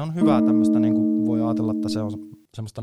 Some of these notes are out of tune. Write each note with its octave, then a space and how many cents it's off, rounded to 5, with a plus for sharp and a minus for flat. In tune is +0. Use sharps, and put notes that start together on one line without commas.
A3 +20 D#4 +5